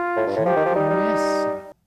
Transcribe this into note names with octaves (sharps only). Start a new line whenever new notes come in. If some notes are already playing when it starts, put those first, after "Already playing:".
Already playing: F4
A2
G2
A2
F3 G4
D#3
F3
G3 D#4
G3